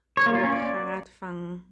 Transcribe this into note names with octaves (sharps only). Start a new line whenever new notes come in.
C#5
A#3
F4
C#4
D5